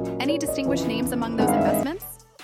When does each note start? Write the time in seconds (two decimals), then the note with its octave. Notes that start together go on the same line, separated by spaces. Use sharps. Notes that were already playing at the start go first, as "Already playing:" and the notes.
Already playing: A#2 F#3 A#3 C#4 D#5
0.29 C#5
0.48 D#5
0.65 F2 C#3 E3
1.38 G2 D#3 G#3 C4 F#5
1.48 F5
1.57 E5
1.67 D#5